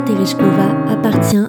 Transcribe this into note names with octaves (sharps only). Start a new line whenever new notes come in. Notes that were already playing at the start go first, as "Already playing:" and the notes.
Already playing: B2 C4 C#4
D#4
C3 D#3 C#4
A2 E3